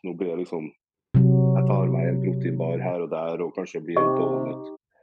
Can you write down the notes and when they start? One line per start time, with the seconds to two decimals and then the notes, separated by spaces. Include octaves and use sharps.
1.15 C3 F#3
3.97 C3 D#4 G4 D#5 C#6